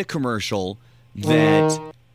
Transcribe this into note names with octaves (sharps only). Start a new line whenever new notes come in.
D#3